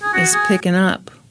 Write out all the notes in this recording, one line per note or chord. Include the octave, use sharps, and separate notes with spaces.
G#4
F#4
G#4